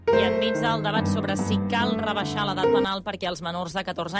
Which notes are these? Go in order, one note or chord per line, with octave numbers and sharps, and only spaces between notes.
A#4
A3 C5
D#3
G2
G2
A3
D3
C4 A#4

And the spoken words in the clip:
I enmig del debat sobre si cal rebaixar l'edat penal perquè els menors de 14